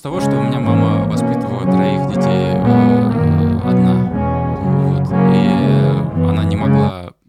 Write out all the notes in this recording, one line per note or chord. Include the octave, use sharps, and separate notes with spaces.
C#3 G#3 C#4
G#2 E3 A#3 C#4
B2 A#3 C#4
C#3 F#3 C#4
C#3 F#3 A#3 C#4
A#2 G#3 B3
F#2 D#3 A#3
B2 F#3 B3
E2 B2 G#3 C#4
F#2 C#3 F#3
C#3 F#3 A#3 C#4
C#3 E3 G#3
F#2 E3 B3
F#2 C#3 G#3 C#4